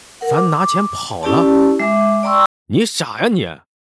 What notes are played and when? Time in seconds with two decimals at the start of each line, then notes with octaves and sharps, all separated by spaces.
0.21 A#4 F#5
0.34 D6
1.23 C#4 E4 G4 D5 A5
1.79 G#3 E5 D6
2.23 D5 G5 A#5 C6 C#6 E6